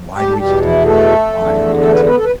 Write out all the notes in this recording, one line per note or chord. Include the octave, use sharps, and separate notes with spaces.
G3 G4
A4
E2 B2 G3 G4
E3 E4
A3 A4
E2 D3
A3 A4
B3 B4
B3 B4
A4
B4